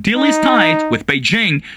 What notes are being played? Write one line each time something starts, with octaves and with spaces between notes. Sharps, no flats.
D#4